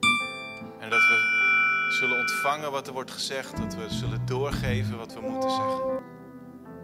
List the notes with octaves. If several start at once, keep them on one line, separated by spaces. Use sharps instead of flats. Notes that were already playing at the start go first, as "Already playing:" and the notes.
D6
E6 F#6 D7
F#2
B2
B1
B1
G#2
C4